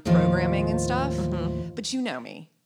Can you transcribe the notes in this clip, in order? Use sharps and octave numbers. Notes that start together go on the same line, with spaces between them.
D#2 A2 D#3 F3 F5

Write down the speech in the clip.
programming and stuff. Mm-hmm. But you know me,